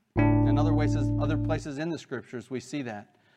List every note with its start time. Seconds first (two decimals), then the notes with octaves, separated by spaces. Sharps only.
0.16 G1 A2 D4